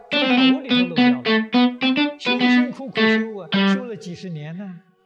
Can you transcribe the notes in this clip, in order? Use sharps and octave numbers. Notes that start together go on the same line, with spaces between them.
D4
C4
B3
C4
B3
B3
A3
B3
C4
D4
B3
B3
A3
G3